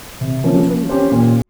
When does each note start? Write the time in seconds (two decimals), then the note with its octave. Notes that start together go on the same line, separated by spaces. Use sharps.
0.21 C3
0.43 F3 A#3 C#4
0.66 A#3
0.89 C#4 G4 C5
1.12 A#2